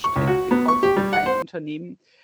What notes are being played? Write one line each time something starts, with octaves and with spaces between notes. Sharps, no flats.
C#6
C#2
F#4
B3
C#6
G4
G3
F#5
C5